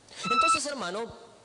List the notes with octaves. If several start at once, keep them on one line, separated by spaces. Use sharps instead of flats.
E6